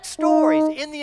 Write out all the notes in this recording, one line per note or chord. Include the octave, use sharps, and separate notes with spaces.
D#4